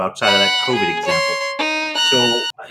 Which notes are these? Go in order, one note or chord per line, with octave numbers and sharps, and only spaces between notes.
F#5 B5
G#4
C#5 C6
D#4
A#5 F#6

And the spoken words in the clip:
outside of that COVID example. So,